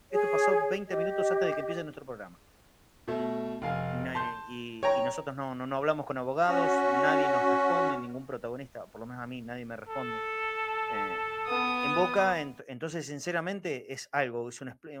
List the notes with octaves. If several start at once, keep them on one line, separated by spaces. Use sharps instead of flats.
G#4 C#5
G4 D#5
B2 A3
F1 F5 G#5
A5 C6 G6
C#5 G5 A#5
C#4 F#4
A4
B3 D#6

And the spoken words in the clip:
Esto pasó 20 minutos antes de que empiece nuestro programa y, nosotros no, no, hablamos con abogados, nadie nos responde, ningún protagonista, por lo menos a mí, nadie me responde. Eh, en Boca, entonces, sinceramente, es algo, es una,